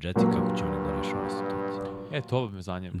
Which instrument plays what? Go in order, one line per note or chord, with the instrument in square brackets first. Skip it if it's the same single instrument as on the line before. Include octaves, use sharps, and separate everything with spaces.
[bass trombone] G2 [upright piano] A#2 F#3 A#3